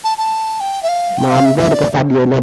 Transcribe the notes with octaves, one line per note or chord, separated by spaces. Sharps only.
A5
A5
G5
E5
F5
G5
F5
E5
E5
D5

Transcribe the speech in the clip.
iya, iya. Ya, ya. Mampir ke stadionnya